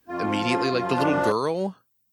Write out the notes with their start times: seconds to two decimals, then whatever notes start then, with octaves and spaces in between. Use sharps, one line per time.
0.08 F2 F4
0.23 F3
0.38 F3
0.52 F#2
0.67 F#2
0.81 F3
0.96 F#2 D4
1.11 F3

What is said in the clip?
immediately like the little girl